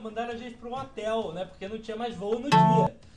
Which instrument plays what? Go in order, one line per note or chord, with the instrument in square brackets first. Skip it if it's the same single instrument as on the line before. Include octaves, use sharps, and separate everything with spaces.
[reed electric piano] D3 F3 [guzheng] A3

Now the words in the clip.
mandaram a gente para um hotel, né? Porque não tinha mais voo no dia.